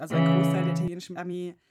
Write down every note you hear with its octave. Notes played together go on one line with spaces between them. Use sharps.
C#3 E3